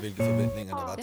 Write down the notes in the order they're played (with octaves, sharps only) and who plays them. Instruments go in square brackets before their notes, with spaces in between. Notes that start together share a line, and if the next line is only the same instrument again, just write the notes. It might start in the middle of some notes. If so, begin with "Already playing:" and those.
[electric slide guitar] A#2 C#5